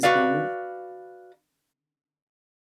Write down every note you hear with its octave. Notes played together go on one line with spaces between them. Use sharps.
F#4 B4 D5 F5